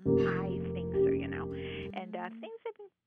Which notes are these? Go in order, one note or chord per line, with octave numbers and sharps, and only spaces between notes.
F1 F2 F3 A#3 G4
G4